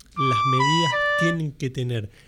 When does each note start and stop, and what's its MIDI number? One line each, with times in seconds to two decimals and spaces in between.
0.18 0.55 86
0.60 0.91 83
0.93 1.32 74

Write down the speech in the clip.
las medidas tienen que tener